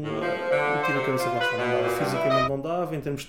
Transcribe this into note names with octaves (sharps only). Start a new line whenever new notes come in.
A2
F3
D3
C5
C3
F4
B4
B2
A#2
G2
E4
D#5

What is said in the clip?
ah, meti na cabeça que lá está, não dava, fisicamente não dava, em termos de